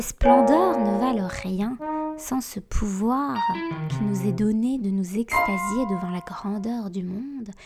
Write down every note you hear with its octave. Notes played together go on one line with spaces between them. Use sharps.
A#2 C#5 G#5
D#4
A#5
E4
D#3
C3
F5 B5 C6 C7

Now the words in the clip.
splendeurs ne valent rien sans ce pouvoir qui nous est donné de nous extasier devant la grandeur du monde,